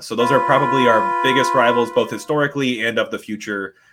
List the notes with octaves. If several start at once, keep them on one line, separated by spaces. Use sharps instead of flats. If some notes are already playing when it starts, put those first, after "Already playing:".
F4 B4